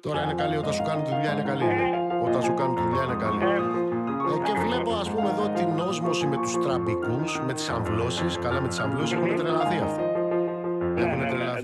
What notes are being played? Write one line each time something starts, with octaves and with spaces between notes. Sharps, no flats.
F2 G#5
F3
F5
F2
G#2 D#5
D#3 F5
D#3 D#5
D#3 F5
G#2
D#3
F3 G#5
F3 G#5
F3 F5
F3 F5
A#2 D#5
F3 G#5
F3 A#5
F2 A#5
F2 C#6
G#2 D#6
G#2 C#6
F3 C#6
A#2 D#6
F3
A#2
C#3 D#6
F3 C#6
A#5
C#3 G#5
F2 A#5
F3
F2
G#2
F5
D#3
F5
G#2 D#5
F3 F5
F3
D#6
A#2
F3 C#6
A#2 G#5
F3 C#6
F3 C#6
F2
F3
D#3 F6
D#3
D#6
D#3
D#3
F2
F2
F2
F2
F2
F2 F6
F2
C#3 F6
A#2
F3
F3
D#3 D#6
F5
G#2 G#5
D#3 D#5
F3 D#5
F3
F3
F3
F3
F2
A#2
A#2
F3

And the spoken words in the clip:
Τώρα δουλειά. είναι καλή, όταν σου κάνουν τη δουλειά είναι καλή. ναι. Ε. Όταν σου κάνουν τη δουλειά είναι καλή. Ε, Ε, και Ακριβώς. βλέπω ας πούμε εδώ την όσμωση με τους τραμπικούς, με τις αμβλώσεις, καλά με τις αμβλώσεις έχουν τρελαθεί αυτοί. Ναι, έχουν ναι, ναι, τρελαθεί.